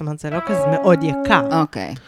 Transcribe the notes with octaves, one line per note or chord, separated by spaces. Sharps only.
E4
C#4